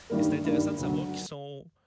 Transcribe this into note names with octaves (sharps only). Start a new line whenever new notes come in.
G2 D#3 G3 A#3
G2 D#3 G3 A#3
D2 D3 F#3